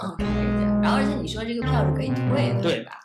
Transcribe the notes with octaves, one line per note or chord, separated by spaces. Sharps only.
B1 G#3
D#2 D3 C4
B2 C4
A#2 G3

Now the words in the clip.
嗯，可以理解。然后而且你说这个票是可以退的，对吧？